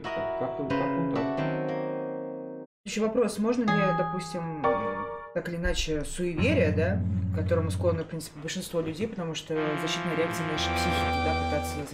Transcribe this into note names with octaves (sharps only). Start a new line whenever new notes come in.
E4 F#4 A#4 D#5
C#3 C#4 B4 C5 A#5 C6
F#4 A4 D5 E5
D#3 F#3 C4
A#3
E3 G#4
A#4 D5 G5 C#6
F#2 A2 F3
E3 F3
E2 G5 D6